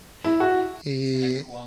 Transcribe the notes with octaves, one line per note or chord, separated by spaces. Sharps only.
E4
F#4